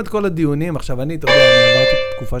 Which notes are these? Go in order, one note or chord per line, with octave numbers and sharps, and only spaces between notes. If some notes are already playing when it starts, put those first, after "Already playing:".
C5 D5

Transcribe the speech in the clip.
את כל הדיונים. עכשיו, אני, אתה יודע, אני עברתי תקופה